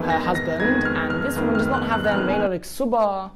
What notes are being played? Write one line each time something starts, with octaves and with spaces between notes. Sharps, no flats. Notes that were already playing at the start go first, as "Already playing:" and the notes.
Already playing: F2 D#3 G#3 B3
A#6
A#6
F2 D#3 G#3 B3 G#6
F6
F6
F2 D#3 G#3 B3
F6
F#6
F#6
F#6
F2 D#3 G#3 B3 F6
G#5